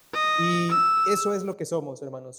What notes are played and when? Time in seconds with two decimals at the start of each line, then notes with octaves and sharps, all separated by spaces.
0.14 D#5
0.70 E6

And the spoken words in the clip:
Y eso es lo que somos, hermanos.